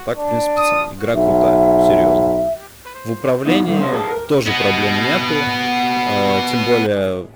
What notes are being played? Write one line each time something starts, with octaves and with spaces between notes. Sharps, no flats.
D4
D#6
B1 E5
E3 B3 D#4
D3 G3
C4 C#4 B4 D#5
G#4 B4 A5
A#4
B3 D#5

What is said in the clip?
так, в принципе, игра крутая, серьезно. В управлении тоже проблем нету. Э, тем более,